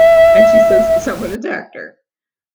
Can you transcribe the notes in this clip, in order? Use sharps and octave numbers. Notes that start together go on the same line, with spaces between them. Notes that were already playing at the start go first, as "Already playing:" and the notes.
Already playing: E5